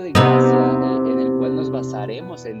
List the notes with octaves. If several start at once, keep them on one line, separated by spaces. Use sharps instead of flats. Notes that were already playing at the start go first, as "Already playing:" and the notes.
C3 B3 D#4